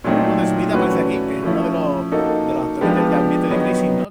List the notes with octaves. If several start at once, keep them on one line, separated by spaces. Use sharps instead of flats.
A#2 F#3 A3 C4 D#4
E3 A3 C#4 F#4 B4
F3 A3 C#4 E4
A#3 D#4 F#4 A4
F3 G#3 B3 D4 G4
D#3 F#3 B3 D#4